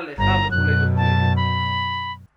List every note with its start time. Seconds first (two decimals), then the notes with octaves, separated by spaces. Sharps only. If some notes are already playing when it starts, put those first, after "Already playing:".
0.19 G1 A#5
0.51 F#2 B2 F#6
0.97 A5
1.36 B5